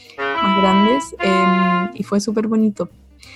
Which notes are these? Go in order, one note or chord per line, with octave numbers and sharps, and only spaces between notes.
C#3
E4
F4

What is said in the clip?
más grandes, em, y fue súper bonito.